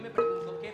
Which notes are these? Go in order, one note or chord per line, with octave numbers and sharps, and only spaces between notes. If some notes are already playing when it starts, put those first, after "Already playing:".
A#4